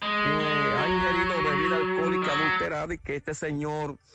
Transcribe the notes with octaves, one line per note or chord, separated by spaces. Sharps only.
G#3
G#3
F#3
D#3
F#3